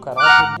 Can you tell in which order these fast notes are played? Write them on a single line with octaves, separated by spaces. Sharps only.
D6 F#6 F6 A#5 F#5